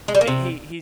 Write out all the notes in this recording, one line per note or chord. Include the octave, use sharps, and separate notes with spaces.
G#3
G3
A#3
C3